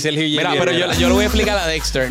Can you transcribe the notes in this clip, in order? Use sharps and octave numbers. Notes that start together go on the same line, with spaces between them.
F#4
B3